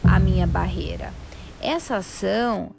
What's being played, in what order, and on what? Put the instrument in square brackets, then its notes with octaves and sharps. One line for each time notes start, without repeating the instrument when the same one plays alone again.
[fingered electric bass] A1 D2 C3 F3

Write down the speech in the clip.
a minha barreira. Essa ação